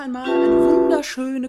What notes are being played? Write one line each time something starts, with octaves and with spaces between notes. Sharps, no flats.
C#4 F4 G4 B4 E5 A5